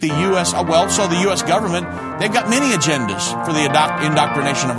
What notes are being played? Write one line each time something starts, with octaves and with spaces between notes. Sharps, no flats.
F2 A4
F3
F2
F2
F2 A4
F2 G4
F3 D#4
D3 A#3
F2
D#3 A#3
F2
F2
F2 D4
C3 A4
D#3
C3
F3 C5
F3 A4
F3 A4
F3 C5
F3
F3
A#2
F3
A#2 D5
F3 D5
F3 D5
F3 C5
A#2 A4
A#2 D5
F3 D#5
F3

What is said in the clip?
the U.S., uh, well, so the U.S. government, they've got many agendas for the indoctrination of